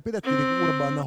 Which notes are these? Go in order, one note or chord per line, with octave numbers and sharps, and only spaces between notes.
C4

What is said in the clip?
pidettiin niinku urbaana